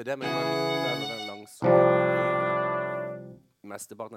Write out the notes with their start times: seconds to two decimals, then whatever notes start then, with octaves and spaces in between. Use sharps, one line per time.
0.22 C#3 E3 G#4 F#5
1.62 C2 A2 F3 G3 D4